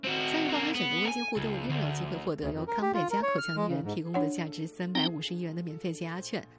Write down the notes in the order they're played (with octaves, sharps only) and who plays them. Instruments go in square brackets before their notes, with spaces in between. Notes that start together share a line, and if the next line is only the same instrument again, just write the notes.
[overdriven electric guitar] C4 F#4
C4 A#4
B3
A#4 G#5
C#2
D2
[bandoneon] D2
F2
A#4
G4
F4
A#4
C#5
F6
G#3
C#3
G#2
[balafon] D4 C#5 F#5
[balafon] C4 [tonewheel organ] D#4 G5